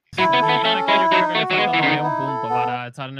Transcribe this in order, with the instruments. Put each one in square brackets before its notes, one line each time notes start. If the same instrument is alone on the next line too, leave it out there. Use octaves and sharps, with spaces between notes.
[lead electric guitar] F#3 [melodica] E4
[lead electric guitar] B3
[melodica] A4
[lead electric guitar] B3
[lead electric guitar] A3 [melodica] C#4
[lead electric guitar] G#3 [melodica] E4
[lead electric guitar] F#3 [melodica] D#4
[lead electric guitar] A3 [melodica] F#4
[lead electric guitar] F#3
[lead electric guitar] G#3 [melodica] B3
[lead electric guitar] E3
[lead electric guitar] C#3 [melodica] D#4
[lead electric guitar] D#3
[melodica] E4
A4
B3